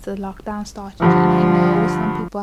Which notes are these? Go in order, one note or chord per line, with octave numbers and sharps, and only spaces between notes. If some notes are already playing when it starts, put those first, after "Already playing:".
G2 D3 F3